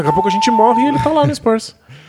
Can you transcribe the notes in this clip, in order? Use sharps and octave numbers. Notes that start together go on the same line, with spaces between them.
A5